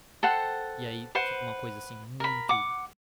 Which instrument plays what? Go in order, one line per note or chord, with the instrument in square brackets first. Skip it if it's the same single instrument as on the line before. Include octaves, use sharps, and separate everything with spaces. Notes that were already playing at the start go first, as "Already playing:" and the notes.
[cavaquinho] A4 C5 F#5 G5
B4 C5 F#5
A#4 B5
F#5 D6